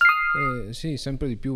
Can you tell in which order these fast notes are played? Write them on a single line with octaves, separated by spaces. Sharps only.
F6 C7 D#6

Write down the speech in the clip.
Eh, sì, sempre di più.